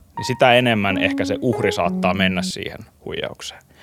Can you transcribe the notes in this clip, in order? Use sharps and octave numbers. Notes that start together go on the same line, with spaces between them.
A#5
C#4
G#4
F#3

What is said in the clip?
niin sitä enemmän ehkä se uhri saattaa mennä siihen huijaukseen.